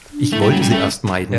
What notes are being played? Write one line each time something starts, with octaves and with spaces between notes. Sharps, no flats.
D4
A3 E4
G3
F#3 C#4
G3
A3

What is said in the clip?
Ich wollte sie erst meiden, ja?